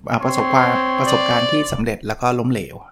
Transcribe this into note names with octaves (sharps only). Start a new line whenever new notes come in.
C4 C#5 C6
D5